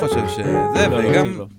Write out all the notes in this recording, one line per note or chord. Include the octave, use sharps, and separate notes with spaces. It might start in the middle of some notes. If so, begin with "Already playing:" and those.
A4
F#2 G#4
D3 F#3
G#4
F#2 A4
A4
D3 F#3